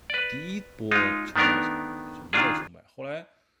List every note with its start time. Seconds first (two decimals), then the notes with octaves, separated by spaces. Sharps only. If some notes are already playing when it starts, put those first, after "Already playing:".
0.10 B4 D5
0.91 G#3 D#4 F4
1.36 D#3 A3 B3 D4 A#4
2.33 D#3 D4 F4 G#4